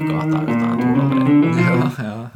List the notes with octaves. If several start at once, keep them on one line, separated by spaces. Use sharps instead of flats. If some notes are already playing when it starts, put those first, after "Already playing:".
Already playing: D#3
A#2
B2
C#3
C3
D3
E3
F3
B2